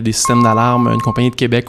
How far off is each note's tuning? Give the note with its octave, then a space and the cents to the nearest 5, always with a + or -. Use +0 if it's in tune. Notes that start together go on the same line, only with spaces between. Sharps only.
C6 +45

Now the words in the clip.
des systèmes d'alarme, une compagnie de Québec.